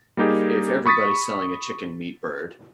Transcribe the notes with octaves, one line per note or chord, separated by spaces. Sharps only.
G3 A#3 D#4 G4 G#4
B5 C#6 D#6 A6 B6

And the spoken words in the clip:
if if everybody's selling a chicken meat bird,